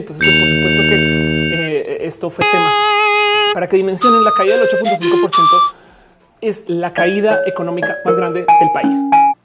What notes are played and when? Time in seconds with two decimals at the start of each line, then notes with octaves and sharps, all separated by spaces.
0.21 D#2 G6 C#7 F7
2.41 G#4
4.02 D#6
4.47 C5
4.85 F5
5.01 F4
5.32 D6
6.98 D5
7.31 C#5
7.83 D5
8.08 A#4
8.48 G#5
8.84 C#4
9.12 G#5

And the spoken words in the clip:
Entonces, pues por supuesto que eh, esto fue tema. Para que dimensionen la caída del 8.5% es la caída económica más grande del país.